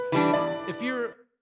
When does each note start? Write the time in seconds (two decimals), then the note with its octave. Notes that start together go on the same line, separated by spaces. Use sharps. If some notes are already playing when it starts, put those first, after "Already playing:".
Already playing: B4
0.12 E3 G3 D4
0.33 E2 D5